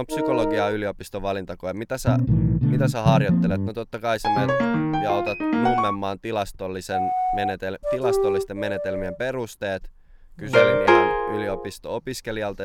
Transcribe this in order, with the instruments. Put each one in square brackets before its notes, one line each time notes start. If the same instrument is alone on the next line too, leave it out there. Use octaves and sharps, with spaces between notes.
[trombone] D#4 [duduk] A#4
[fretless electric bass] B2 C4 C#4
B1 A2 D#3 E3
B2 D3 A3
C#3 F3 F#3 C4
F3 A#3 C4
G2
[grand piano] G#5
C3
C#5
A#3
D#3
G5
F4
D#7
D#4
A#3
F#5
C#6
[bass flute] F#5
D5
G4
D5
[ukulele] A#4 C5 D5
F4 G#4 A#4 C5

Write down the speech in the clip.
on psykologia yliopiston valintakoe, mitä sä, mitä sä harjoittelet? No totta kai sä menet ja otat Nummenmaan tilastollisen menetel- tilastollisten menetelmien perusteet. Kyselin Mhm. ihan yliopisto-opiskelijalta,